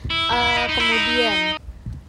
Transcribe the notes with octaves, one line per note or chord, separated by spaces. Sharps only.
E4
E4
D#4
D#4
E4
D#4